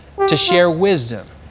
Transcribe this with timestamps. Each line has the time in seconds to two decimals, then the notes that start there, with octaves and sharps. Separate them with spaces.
0.19 G4
0.48 F4